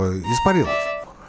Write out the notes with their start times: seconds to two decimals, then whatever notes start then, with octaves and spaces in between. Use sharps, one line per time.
0.25 A#5
0.64 D5 E5